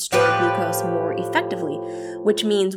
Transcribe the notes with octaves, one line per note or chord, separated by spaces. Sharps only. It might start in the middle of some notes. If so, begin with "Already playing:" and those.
A2 F3 G4 B4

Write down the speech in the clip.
store glucose more effectively, which means